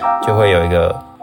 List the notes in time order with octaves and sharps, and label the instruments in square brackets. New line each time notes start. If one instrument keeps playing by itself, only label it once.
[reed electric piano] F5 G5 A#5 D6 E6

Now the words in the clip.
就会有一个